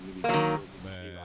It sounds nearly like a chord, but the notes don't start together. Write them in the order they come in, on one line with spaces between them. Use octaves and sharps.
A#3 F#3 D#3